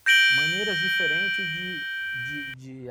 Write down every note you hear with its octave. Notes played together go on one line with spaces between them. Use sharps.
G6 A#6 D7 F#7 G7